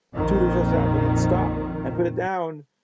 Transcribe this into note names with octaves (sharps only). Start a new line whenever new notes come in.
A#1 F2 D#3